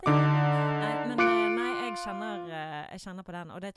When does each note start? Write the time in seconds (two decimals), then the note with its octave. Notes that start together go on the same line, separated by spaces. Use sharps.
0.06 D3 D#4 D6
1.18 F4 D6 F#6 C#7 D7